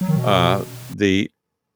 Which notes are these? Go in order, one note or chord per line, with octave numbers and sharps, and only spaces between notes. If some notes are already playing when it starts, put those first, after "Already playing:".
F#3
D#3
B2